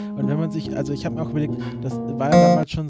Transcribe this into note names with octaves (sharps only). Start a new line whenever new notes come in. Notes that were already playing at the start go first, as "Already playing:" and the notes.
Already playing: G#3
G#3
C2
A#2
B2
A#3
F3 A#3